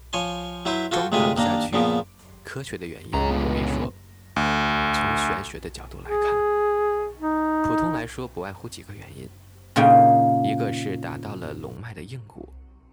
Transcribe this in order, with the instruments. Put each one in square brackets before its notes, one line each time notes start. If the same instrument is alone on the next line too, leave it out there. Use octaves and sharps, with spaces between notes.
[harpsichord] F3 C#5 G#5 C6
F#3 E4 B4 C5
F4 F#4 A4 G5
D2 C3 G#3 F4 B4 G#5
D#2 A#3 D4 A#5
A#2 C#3 F3 B3
[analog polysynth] C#2 [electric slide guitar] F#2 A#5
[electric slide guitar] A#2 D3 B3
[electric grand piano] D2
[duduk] G#4
D#4
[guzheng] A#2 C#3 A#3 D#4 G5